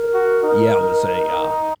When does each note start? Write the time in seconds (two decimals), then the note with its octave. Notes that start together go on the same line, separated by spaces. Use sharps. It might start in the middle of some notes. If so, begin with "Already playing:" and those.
Already playing: A#4
0.14 F#4
0.43 D#4